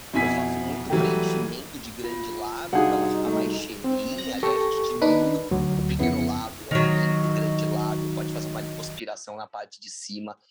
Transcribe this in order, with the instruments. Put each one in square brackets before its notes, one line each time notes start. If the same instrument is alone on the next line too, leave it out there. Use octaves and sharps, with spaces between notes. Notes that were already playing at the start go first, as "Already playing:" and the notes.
[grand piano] F2 B2 E4 G#5 B6
E3 F#3 G3 A3 G4
[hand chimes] F4
[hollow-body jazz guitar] C2 G#4 [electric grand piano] D4 F5 F#5 [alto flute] D#4 [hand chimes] F#4
[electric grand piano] A3
[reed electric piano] C4
[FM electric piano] A#6
[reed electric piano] G4 A4 C#6
[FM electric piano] D#3 D4 D#4 [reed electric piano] B4
[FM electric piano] D2 [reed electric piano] F#3
[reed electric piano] F2 B3 E4 [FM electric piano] C#3 C#7
[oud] D#3 F#3